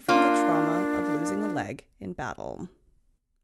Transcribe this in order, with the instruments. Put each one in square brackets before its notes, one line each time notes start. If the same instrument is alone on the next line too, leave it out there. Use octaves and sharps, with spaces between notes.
[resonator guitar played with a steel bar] A#3 F4 [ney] D4